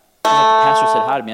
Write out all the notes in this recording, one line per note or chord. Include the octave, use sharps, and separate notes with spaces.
A3